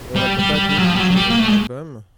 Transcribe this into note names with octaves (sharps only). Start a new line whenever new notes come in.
G3
G3
G3
G3
F#3
F3
G3
F#3
F#3
G3
A#3
A3
G#3